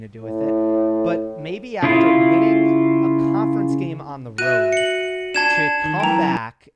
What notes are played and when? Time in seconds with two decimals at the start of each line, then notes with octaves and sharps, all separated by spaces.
0.20 A2
1.83 C#3 E4 F4
4.38 F#4 E5 F#6 D#7
4.73 C#7 F#7
5.35 D4 A5 G#6 E7
5.84 D#3
6.00 F#2 E3 G5 A#5